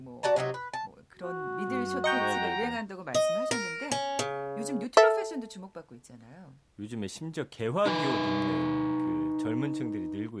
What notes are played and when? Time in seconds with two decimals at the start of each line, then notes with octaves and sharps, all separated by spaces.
0.23 F#4 D5 A5 A#5
0.36 C3 F#3 C#4 D#4
0.54 B4
0.73 A5
1.15 F#4
2.04 D#5 F#5 G5 A#5 C#6 G6
3.14 D#5
3.51 A#4
3.91 C#4
4.19 C#3
4.97 A4 E5
7.86 D#4 B4 G#5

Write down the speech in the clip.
뭐, 뭐 그런 미들숏 음, 팬츠가 네네네. 유행한다고 말씀하셨는데 요즘 뉴트로 패션도 주목받고 있잖아요. 요즘에 심지어 개화기 옷 입는 그 젊은 층들이 늘고